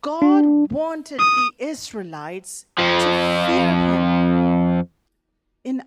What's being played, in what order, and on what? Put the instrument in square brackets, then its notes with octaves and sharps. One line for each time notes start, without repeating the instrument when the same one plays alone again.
[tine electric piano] D4
[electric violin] D#6
[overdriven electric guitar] F2 F3